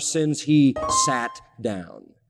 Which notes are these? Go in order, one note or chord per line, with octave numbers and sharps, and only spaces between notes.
D#5
C#6
C6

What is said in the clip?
sins, he sat down.